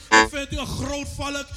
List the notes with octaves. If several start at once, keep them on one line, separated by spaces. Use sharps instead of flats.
A2